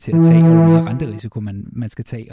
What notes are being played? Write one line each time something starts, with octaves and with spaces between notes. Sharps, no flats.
E3